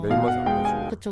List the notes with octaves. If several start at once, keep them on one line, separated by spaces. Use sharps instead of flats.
B2 F5
F#5
G#3 G5
G#5